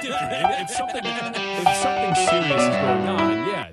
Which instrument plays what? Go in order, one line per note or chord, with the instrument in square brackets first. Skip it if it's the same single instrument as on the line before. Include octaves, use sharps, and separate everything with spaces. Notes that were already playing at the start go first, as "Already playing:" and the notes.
Already playing: [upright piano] E5
F#5
G5
F#5
[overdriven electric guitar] A#3
G3
[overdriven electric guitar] G3 [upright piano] G5
[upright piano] F#5
F#5
F#5
[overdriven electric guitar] F#3
[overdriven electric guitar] E3 [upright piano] E5
[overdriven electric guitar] D3
[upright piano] C#5
[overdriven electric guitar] B2 [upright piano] D5
[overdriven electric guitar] G2
[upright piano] F#4
E4